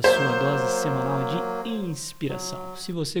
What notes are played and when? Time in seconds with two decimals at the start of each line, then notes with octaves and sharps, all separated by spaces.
0.04 F#3 A#3 C5
2.29 F#3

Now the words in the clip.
sua dose semanal de inspiração. Se você